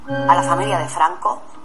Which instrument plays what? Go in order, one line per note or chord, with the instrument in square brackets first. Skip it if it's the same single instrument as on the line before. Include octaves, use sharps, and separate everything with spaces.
[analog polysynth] C3 G6 [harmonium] C#4